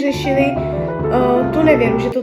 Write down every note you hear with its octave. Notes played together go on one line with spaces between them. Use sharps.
A5
D2
G5
C3
F5
D2 E5
E3 D5
B4
D2
A4
A3 G4
F4
C2
F4
B2
A4
C2 G4